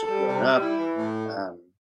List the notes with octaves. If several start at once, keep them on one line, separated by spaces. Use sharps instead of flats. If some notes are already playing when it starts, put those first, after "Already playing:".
Already playing: A4
G3
C3
G3
E4
E3
A2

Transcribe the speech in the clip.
had grown up, um,